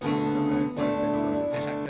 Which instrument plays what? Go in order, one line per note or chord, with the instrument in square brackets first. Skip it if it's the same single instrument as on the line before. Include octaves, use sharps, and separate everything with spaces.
[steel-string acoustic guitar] D2 D3 A3 [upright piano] B3
[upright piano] B3
B3
[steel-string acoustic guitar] D2 D3 A3 [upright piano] D4
[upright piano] D4
E4
D4
[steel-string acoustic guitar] D2 D3 A3